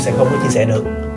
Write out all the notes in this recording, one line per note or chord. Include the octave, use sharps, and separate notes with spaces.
A3 C4 E4 G4 B4
C5